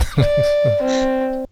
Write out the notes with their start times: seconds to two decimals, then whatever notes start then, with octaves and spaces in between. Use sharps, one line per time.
0.20 D5
0.82 C4